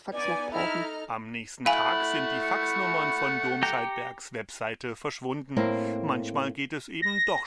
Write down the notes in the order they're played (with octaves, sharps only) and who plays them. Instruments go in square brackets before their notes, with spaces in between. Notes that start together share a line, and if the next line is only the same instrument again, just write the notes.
[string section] B3 D#4 G#5 [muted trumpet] D5
[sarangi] D#4 [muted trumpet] E4 [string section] A4 A#5 F6
[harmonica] A3 F#5 C#6 [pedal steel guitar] E4 [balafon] F5 G#5 [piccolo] F#7
[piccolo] C#7
[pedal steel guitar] G4 G5 A#5
[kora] A2 A#3 C4 A#4
[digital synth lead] A#6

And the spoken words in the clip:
Fax noch brauchen. Am nächsten Tag sind die Faxnummern von Domscheidbergs Webseite verschwunden. Manchmal geht es eben doch